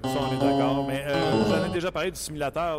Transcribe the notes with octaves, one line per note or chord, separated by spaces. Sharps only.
C3
C3
C#3
E3
D#3
A2
G#2
F#3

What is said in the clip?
Ça, on est d'accord. Mais euh, je vous en ai déjà parlé du simulateur.